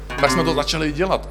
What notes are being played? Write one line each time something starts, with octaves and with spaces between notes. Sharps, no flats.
B2
C#3
C3